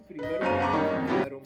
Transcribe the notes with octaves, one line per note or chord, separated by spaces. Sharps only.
B4 D#5
G1 F#2 C5 F5 A#5 D#7
F#5 A5 A#5 C#6 D6
D#3 G3 A#3 C#4 D#4
F2
F#3 G3 B3 E4 F4 G4